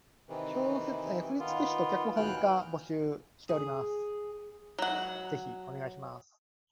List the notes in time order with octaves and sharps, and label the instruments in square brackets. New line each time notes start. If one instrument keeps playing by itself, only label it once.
[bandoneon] C3 D#3 E3
D#3 B3 F4
D#2 B2 E3 G5 F6 F#6
[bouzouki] G#4
[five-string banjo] F#3 F#5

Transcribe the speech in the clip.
小説、えー、振付師と脚本家募集しております。ぜひ、お願いします。